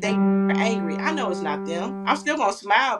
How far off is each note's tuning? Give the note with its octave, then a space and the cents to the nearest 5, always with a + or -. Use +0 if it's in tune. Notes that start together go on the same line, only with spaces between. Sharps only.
G3 -5